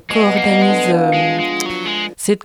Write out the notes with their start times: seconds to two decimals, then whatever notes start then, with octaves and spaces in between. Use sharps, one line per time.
0.10 B2 G#3
0.29 B2
0.36 A#3
0.49 B2
0.62 G#3
0.68 D3
0.88 F3
1.14 G#3
1.39 G#3
1.66 F#3
1.85 G#3